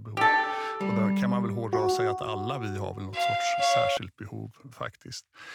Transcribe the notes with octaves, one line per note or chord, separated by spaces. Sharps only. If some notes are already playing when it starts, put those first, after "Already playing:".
G4 A4
G3
F#4
F5
C#5 F5